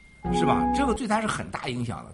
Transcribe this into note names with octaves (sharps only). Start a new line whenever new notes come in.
B1 C#3 F3 B3 G#4 G#5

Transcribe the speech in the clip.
是吧？这个对他是很大影响的。